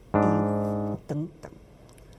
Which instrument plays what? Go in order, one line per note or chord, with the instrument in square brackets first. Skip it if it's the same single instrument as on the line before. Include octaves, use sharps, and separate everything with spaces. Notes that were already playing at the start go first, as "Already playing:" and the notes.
[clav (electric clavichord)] G#2 D4